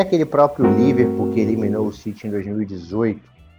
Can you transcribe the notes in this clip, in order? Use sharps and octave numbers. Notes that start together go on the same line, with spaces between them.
G2 A3 C4 F#4 A#4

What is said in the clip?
aquele próprio Liverpool que eliminou o City em 2018,